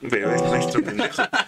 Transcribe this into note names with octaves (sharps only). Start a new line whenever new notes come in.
E3 F3 B3 G4 B4 C#5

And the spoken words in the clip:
Pero es nuestro pendejo.